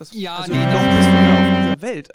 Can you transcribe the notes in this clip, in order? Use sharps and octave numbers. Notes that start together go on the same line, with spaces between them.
C3 G3 C4
F#2